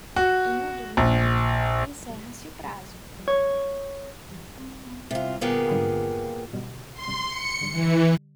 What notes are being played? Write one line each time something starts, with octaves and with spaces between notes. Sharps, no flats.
F#4
A#1
C#5
C3 F4
A#2 A#3 B3 G4 G#4
C6
C#7
E3